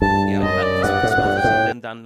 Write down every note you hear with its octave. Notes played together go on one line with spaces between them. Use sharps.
G2 A5
F#2 D#5
D5
G2 F#5
A2
F#5
A2
G2
G5
A2